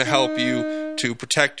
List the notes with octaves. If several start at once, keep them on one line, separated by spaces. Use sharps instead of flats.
D#4